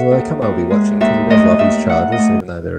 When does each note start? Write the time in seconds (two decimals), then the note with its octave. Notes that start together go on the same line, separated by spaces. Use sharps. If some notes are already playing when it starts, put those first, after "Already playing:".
Already playing: A4 E5 F#5
0.11 D#2
0.42 D#2
0.70 G#3
1.00 D#2 E5
1.30 A3 D#5
1.59 D#2 E5
1.89 D#2 F#5
2.12 D#5
2.18 A3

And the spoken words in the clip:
Although they come will be watching because he does love his Chargers, even though they're